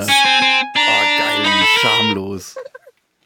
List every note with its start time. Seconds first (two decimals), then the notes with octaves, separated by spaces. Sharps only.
0.08 C#4 G#5
0.25 C4
0.42 C4
0.76 D4 A#5
1.44 D#4 B5
1.61 A4
1.77 A#4